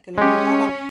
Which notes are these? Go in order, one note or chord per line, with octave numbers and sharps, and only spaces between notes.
G#3 C#4 G4